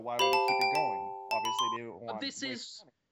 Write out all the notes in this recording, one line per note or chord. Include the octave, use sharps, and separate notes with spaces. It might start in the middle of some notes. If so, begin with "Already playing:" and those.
G4 C5 F5 B5
A5
G5
G5
A5
A5
B5
C6